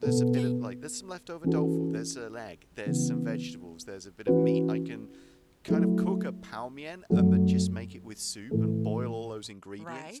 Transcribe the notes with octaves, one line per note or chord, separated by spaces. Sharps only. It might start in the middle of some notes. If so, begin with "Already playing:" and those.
B2 B3 A4
E3 C#4 F#4 A4
C#3 E3 B3
E3 C#4 F#4 B4
F#3 A3 E4
F#2 F#3 A3 F#4
A2 E3 A3